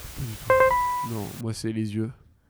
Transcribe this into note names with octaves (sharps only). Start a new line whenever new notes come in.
C5
C5
B5